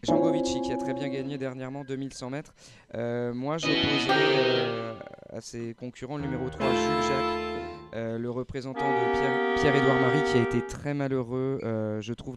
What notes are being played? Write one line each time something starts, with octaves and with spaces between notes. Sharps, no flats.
C4 E4 F4 C5 C#5 G#5
E3 B3 C#4 E4 F#4 D#5
C3 G4 A#4 G5
D#2 F#6
A3 E4 F4 G4 G5 A5 C6
A#3 B3 C#4 G4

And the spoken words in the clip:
Django Vici, qui a très bien gagné dernièrement 2100 mètres. Euh, moi, j'opposerai à ses concurrents le numéro 3, Jules Jacques, euh, le représentant de Pierre, Pierre-Édouard Marie qui a été très malheureux, euh, je trouve,